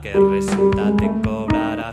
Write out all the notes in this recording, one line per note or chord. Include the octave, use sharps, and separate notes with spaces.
G3
G3
G#3
A3
D#4